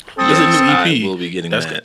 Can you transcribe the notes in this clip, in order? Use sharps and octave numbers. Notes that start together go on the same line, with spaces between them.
C4 A4 D#6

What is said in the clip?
Yes, There's a new EP. I will be getting That's, that.